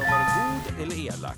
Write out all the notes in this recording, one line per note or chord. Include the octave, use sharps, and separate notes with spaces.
F5 A5 D#6 A6